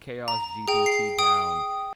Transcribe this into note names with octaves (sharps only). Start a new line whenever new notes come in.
A#5
G#4 G5
C7
G5 D#6